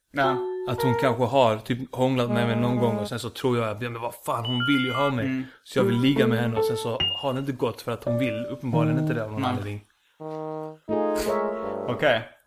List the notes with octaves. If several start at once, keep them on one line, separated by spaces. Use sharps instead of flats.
F#4 A5
A#4
G#3
G#3
G#3
F#7
F6
C7
D6
G3
A3
A4
F7
D5
D#3
D#3
A3 D#4 F4 G#4
G#3 A#4 C#5 E5
G2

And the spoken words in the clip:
Ja. Att hon kanske har typ hånglat med mig någon gång och sen så tror jag att men vad fan hon vill ju ha mig. Så jag vill ligga med henne och sen så har det inte gått för att hon vill uppenbarligen inte det av någon anledning. Okej.